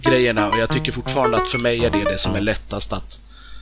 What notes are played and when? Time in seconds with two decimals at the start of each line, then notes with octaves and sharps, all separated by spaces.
0.06 E4
0.38 D#4
0.52 B5
0.70 D#3
1.06 C3
1.24 A4
1.37 F#4
1.54 C#7
1.79 D#2
1.93 D#4
2.06 D5
2.25 F#2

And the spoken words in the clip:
grejerna och jag tycker fortfarande att för mig är det det som är lättast att